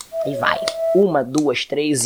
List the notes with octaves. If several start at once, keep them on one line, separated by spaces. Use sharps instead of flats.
E5
D#5
C#5
D#5
E5
E5